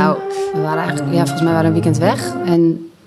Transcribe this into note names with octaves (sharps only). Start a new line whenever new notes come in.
G4
F5
D3
C#3
F5
G#2
A#2
C4
F4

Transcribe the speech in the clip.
nou, we waren eigenlijk, ja, volgens mij waren we een weekend weg. En